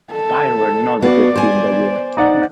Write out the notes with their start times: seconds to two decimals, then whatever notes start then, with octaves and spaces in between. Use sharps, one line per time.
0.11 A4
1.02 B3 F#4 D5 F5
1.36 C5 G#5
2.17 D#4 D5 F#5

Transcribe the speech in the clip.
Bayern were not a good team that year. No.